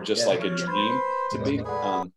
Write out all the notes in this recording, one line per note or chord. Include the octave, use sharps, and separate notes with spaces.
C#5
F3 C#5 F6
B4 C5 B5
E2 A2 G#3
G#4 A4 B4 D5 F#5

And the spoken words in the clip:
just Yeah. like a dream to be. Okay. Um,